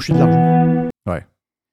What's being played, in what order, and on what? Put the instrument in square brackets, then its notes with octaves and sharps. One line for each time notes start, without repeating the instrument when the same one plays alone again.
[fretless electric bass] E3 [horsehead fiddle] B3